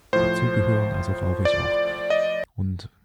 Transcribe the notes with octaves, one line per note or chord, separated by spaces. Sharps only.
A2 F3 C5
D5
D#5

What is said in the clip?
dazugehören, also rauche ich auch. Und